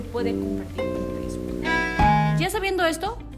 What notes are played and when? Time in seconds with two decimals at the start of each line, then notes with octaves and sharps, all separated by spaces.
0.18 G2
0.78 B1 C5
1.62 B3 E4
1.99 D#3 G#3 A3 G#5